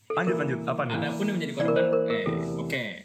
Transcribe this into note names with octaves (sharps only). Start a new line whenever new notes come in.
A4
E3 A#3 E4 A#4
E3 A#3 E4
E3 A#3 E4 D5
A#4
C5
A#4
A#4
E2 C3 E3 A3 E4 A4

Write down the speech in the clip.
Lanjut, lanjut. Apa nih? Adapun yang menjadi korban, eh, oke,